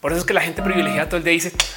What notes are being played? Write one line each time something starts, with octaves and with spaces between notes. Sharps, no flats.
G3 D#5 F5